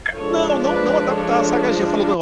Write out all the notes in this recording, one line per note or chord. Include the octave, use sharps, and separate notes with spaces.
F3 G#3 D4 A4 C#5
B4 D5
A4 C#5